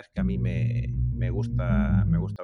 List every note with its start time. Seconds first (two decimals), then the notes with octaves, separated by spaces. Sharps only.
0.17 B1 F#3
0.36 A#2
0.55 A#2
0.75 B1
0.93 B1
1.12 A#2
1.31 A#2
1.50 B1
1.69 A#1 G#3
1.89 G#2 F#3
2.08 G#2 E3